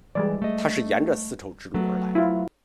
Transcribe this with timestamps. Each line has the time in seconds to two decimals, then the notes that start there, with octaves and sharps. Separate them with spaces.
0.15 E3 G3 G#3 D5
0.42 A3 D#5
1.74 F#3 A3 B3
2.15 E4 F4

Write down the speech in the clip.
它是沿着丝绸之路而来的，